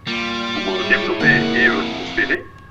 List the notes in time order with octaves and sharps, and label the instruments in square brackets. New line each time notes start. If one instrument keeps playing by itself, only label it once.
[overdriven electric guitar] A#2 [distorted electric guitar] G3 [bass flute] F4
[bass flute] G#3 [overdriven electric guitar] E4 C#5
[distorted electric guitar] F2 F#5 [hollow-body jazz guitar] A#3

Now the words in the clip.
pour développer et prospérer.